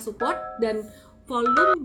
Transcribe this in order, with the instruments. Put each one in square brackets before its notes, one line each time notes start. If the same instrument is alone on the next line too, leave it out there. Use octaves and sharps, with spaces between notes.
[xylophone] C5 D#5 F#5 E6 G#6
E6
C5 D#5 D#6 F#6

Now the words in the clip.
support dan volume